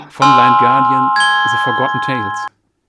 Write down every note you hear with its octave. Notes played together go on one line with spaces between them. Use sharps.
G#5 C6 E6 F6
G#6 G7